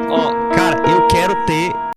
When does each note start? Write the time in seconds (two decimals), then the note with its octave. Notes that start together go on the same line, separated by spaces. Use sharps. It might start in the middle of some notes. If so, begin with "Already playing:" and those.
Already playing: A#3 E4
0.16 A#3
0.50 E4
0.84 A#4
1.18 A#4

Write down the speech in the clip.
Ó, cara, eu quero ter